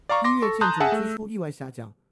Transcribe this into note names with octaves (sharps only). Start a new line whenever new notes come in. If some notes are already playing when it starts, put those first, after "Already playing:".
D5 F5 A#5 C#6
C6 D6 A#6
A4 C#6
A5 A#5 C6 D#6 F#6 G6
G#4 E5 F#5 G#5 A5 E6
A3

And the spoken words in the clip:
一月建筑支出意外下降。